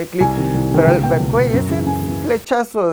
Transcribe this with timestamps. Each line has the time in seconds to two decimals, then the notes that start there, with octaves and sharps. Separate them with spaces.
0.20 C2 G#5
0.37 C3 D#3
0.54 C2
0.71 C3 D#3
0.87 C#2 G5
1.03 B2 G5
1.20 C#2
1.37 B2
1.54 F#2
1.70 C#3 E3
1.86 F#2 G#5
2.03 C#3 E3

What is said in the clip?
hay clic, pero, güey, ese flechazo